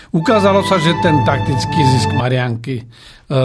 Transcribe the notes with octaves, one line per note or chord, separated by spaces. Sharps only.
G1 G2 E3 G3 A5
B5
A1 G2 E3 A5
G2 D3 A3 A5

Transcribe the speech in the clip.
Ukázalo sa, že ten taktický zisk Marianky e,